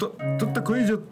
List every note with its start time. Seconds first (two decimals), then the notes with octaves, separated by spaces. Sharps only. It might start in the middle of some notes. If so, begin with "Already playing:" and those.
0.19 C#3 D#4
0.47 F#4
0.74 D#4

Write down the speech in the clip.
тут- тут такой идет